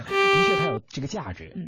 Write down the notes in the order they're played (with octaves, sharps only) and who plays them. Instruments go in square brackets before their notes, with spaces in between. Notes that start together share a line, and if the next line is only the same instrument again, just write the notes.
[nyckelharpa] G4